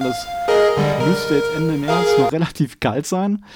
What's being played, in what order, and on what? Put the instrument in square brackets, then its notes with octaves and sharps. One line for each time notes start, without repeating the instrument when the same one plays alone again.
[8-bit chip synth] F5
G#4 A#4 D#5
D3 G3
A#4
G#4 A#4 F5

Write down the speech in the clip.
Das müsste jetzt Ende März noch relativ kalt sein.